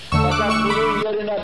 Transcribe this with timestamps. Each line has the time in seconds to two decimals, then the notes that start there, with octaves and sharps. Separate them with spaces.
0.12 E2 D3 A3 C#6 E6
0.31 D6 F#6
0.50 C#6 E6
0.69 B5 D6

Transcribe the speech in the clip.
Fakat bunun yerine